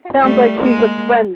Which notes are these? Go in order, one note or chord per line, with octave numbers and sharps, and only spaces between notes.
G3 A3
G#3 A#3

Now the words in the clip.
some sounds like she's a friend